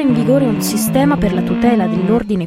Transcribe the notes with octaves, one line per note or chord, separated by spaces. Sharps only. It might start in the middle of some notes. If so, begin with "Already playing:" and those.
Already playing: D4
D#3
D#3
D4
F#3
A3
E3
F3
F3
A#3
A#3
A3
A3
F3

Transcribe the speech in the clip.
in vigore un sistema per la tutela dell'ordine